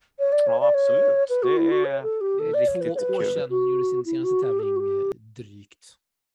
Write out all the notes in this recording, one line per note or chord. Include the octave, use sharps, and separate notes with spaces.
C#5
D5
C#5
D5
C#5
B4
F#4
E4
F#4
C#5
A4
G4
A4
D5
C#5
B4
C#5
B4
F#4
E4
F#4
G4
A4
G4
F#4
G4